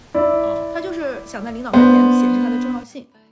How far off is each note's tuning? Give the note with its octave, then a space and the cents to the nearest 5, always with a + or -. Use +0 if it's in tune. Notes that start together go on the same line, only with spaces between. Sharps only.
E4 +0 D5 +0
B3 +0 D4 +0 C5 +0